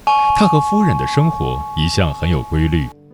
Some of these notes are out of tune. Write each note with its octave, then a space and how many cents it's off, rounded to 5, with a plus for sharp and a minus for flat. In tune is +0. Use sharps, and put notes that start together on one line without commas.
G#5 +35 C#6 +0